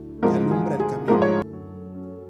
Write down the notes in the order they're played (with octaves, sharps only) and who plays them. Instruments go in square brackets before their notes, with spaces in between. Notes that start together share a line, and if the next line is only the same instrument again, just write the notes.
[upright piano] G#2 F3 G#3 A#4
G#4
G#4
G#2 F3 G#3 A#4
C#5